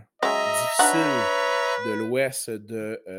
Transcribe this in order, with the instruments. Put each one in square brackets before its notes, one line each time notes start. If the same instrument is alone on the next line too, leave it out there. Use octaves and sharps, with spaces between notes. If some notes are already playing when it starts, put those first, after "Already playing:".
[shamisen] F#3 G#3 C#4 [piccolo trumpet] D#5 [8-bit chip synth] E5 A#5
[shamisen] D4 D#4 F#4 [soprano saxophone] B4 [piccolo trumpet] C#5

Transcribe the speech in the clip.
difficile de l'ouest de